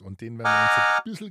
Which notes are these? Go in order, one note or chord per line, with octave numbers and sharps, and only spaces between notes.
D#5 F#5 G#5 A#5 D6 F6